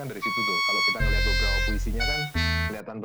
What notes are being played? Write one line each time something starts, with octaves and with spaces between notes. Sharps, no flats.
C#6
F1 C5
F#5
E2 A3